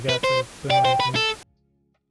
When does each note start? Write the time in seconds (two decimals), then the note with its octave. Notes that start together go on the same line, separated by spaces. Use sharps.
0.09 B4
0.24 C5
0.70 D5 G5
0.85 C5
1.00 B4
1.16 A4